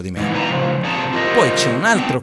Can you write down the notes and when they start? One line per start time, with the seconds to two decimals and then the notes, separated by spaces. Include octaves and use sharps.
0.17 G#2 E3
0.33 B2 G4 B4 D5 G#5 A#5
0.50 C#3 E3 F3
0.84 F2 C3 G#4 D5 A5 A#5
1.13 F4 G4 G#4 A#4 C5 D#5
1.95 B3 D4 G5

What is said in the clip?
di me. Poi c'è un altro